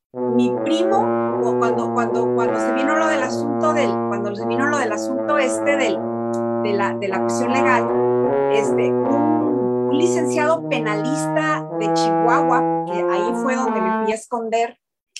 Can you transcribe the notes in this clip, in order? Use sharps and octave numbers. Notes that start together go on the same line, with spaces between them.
B2
A2
A#2
B2
A#2
B2
A2
A#2
A#2
A2
A2
A2
A#2
A#2
A#2
B2
C#3
B2
A#2
B2
D#3
E3
F3
A#3
A3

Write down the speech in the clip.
mi primo, cuando, cuando, cuando se vino lo del asunto del, cuando se vino lo del asunto este del, de la, de la cuestión legal, este, un, un, licenciado penalista de Chihuahua, porque ahí fue donde me fui a esconder,